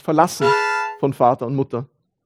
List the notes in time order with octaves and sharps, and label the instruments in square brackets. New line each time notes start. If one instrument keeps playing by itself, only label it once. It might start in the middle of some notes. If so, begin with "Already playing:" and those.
[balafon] G#4 [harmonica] B4 F5 A5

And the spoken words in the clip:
Verlassen von Vater und Mutter.